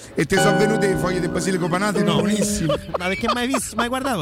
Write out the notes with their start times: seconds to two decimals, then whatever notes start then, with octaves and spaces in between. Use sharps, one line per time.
0.37 B1 D#3 G4 C#5 G5 F#6
1.97 G3 G#3